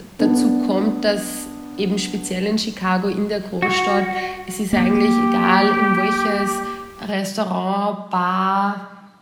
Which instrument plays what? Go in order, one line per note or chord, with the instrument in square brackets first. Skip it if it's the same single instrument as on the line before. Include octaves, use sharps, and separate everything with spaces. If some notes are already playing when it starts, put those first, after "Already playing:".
[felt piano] B3 D4
[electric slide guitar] F#4
[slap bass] A#3 [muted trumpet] G4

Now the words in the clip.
dazu kommt, dass eben speziell in Chicago, in der Großstadt, es ist eigentlich egal, in welches Restaurant, Bar